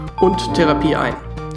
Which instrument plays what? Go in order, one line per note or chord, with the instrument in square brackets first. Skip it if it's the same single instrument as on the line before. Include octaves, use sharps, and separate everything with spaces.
[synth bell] A5
[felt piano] F#1 G2 C#3